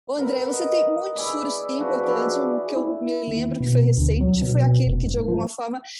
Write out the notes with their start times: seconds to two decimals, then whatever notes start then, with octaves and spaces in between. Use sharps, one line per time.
0.18 A#4 B4 F#5 A#5
0.53 D#5
1.15 E4 G#4 D5 B5
1.78 F3 F#4 B4
2.03 D4 E4 G#4 D5
2.76 E4
3.27 D#2
3.60 B2
3.97 D2
4.21 F#3
4.42 B2
4.86 F1
5.06 G#2
5.28 F3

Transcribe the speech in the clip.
André, você tem muitos furos importantes. Um que eu me lembro que foi recente foi aquele que, de alguma forma,